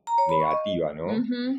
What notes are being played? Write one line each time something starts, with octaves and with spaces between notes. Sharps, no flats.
A#5
C#5
B5
C#6
D#5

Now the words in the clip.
negativa, ¿no?